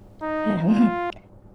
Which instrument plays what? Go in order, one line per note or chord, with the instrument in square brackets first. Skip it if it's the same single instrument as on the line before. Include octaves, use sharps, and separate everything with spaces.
[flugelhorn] D#4
F4